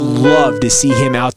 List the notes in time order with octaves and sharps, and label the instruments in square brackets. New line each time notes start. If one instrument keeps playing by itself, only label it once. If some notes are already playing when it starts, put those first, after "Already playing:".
Already playing: [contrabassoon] D3
[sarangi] B4
C5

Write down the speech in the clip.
love to see him out